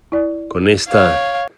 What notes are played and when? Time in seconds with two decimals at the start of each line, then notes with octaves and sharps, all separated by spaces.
0.12 E4 D5
0.89 C#5 F5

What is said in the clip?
Con esta